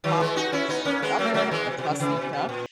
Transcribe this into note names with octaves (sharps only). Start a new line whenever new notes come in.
D#3 F#3
E3 G#3
D#4 F#4
C#4 E4
B3 D#4
A#3 C#4
G#3 B3
F#3 A#3
F#3 A#3
E3 G#3
B2
B2
C#3
C#3 E3
B2
B2
A#2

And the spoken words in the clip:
Ha, gab's ja nicht beim Fasten, ja.